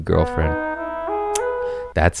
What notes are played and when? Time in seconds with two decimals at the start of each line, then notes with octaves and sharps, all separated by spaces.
0.12 B3
0.43 D#4
0.76 E4
1.08 G#4
1.40 B4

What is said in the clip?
girlfriend. That's